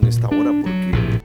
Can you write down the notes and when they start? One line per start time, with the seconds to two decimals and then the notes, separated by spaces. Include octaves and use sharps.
0.02 A#2
0.31 D4
0.66 F#3
0.92 A#1 A2 C3